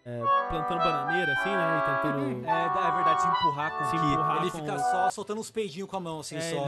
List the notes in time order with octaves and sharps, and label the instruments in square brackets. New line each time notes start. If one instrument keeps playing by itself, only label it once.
[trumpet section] G3 B3 D4 C#5
E5
G5
C#4 E4 G4
G3 D4 F#4 A5
B5
C#6
B5
A3 D4 F#4 A5
B3 E4 G4 F#5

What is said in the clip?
é, plantando bananeira, assim, né? E tentando... É, é verdade, se empurrar com Se empurrar. Ele com fica só soltando uns peidinhos com a mão, assim, É, só.